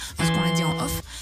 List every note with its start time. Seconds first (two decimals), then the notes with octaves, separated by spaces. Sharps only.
0.19 E3 E5 C6